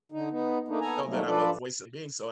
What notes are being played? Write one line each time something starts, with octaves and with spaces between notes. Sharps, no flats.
D3 D#4
B3 D#4
A3 A#3 D4 D#4
B3 A4 G#5 A#5
D#3 F#3 G3 A3 A#3
F3 D4 F4 A4 B4 D5